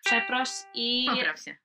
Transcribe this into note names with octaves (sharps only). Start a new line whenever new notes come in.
G4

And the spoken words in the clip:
przeproś i popraw się.